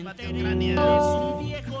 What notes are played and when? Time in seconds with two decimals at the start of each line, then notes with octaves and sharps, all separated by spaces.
0.21 E2 F#3
0.77 D4